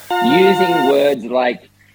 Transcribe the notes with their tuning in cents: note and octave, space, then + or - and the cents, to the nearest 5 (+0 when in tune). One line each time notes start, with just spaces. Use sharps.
F4 +20 F5 +40 A#5 -40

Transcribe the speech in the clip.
using words like